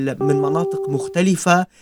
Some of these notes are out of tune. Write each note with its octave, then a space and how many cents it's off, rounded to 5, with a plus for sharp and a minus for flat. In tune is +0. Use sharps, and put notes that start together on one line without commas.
G4 -10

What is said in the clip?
من مناطق مختلفة؟